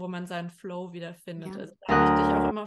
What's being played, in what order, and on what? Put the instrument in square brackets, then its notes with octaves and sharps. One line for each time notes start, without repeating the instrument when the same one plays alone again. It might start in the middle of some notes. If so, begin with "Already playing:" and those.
[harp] D2 F#3 A#4 D#6 F#6